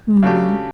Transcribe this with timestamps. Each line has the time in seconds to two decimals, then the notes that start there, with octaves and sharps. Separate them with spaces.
0.23 C#3 F#3 A3 D4 G4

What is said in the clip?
Hm.